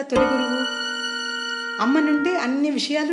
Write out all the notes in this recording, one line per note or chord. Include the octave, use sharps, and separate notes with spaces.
B3 D4 A#4 C5 F#5 F#6